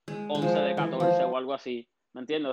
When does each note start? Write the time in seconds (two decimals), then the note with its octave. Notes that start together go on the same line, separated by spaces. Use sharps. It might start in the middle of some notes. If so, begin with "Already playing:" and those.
0.08 G#3
0.35 G#3
0.42 F3
0.77 E3
1.00 F3